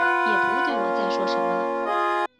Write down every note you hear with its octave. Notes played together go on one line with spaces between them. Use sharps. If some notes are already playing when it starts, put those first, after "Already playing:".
Already playing: F4 B4 F#5
A#3 C#4 F4
F4 G#4 D#5